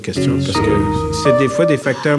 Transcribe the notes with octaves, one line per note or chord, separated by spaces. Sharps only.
F#2 C#3 F#3
G1 D#2 D#3 A#4 A#5 D#6
D5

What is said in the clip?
question parce que c'est des fois des facteurs